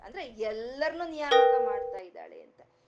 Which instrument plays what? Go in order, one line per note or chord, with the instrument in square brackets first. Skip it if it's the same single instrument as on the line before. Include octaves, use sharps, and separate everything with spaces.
[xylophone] A#4 B4 G5 D#6 A#6